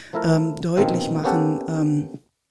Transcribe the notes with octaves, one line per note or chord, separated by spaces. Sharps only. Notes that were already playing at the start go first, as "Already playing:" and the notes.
F3 A3 E4 A4 A#4
A#1 B2 D#3 C4 F5
A#3 B3 C#4 G4 A4 F#5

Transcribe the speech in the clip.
ähm, deutlich machen, ähm,